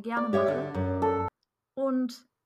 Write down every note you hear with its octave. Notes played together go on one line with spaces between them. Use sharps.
D5
G4 C#5 E5
D3
F#2
A4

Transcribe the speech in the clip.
gerne mache. Und